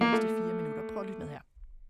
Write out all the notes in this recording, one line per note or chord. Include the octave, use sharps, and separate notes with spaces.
A#3
A3